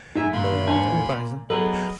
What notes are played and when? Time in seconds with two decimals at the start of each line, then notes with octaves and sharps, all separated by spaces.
0.15 F#2 A#2 D#4 G#4 E5 G#5
0.33 A#2 D3 D#3 A#3 B5 C6
0.68 E2 D4 C#5 G#5
1.11 A#2
1.50 F#3 B3 G#4 A4 B4 D#5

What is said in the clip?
Mais Où, par exemple?